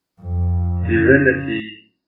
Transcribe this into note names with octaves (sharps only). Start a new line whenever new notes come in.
F2
C#3